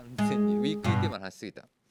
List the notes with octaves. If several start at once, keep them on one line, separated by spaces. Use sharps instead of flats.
G#3
G2 B2